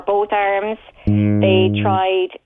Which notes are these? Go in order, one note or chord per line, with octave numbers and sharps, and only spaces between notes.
G#2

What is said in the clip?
both arms. They tried